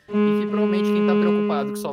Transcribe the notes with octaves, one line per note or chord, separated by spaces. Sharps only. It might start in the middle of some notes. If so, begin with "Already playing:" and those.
G#3
G#3